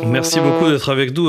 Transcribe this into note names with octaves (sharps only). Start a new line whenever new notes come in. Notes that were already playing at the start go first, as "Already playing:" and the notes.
Already playing: E3
E3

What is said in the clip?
Merci beaucoup d'être avec nous.